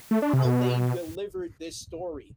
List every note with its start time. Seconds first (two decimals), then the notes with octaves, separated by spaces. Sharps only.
0.11 A3
0.22 D4
0.33 C3
0.45 B2